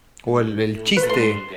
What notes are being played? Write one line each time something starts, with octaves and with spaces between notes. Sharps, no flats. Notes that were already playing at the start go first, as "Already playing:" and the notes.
B4
A4
C6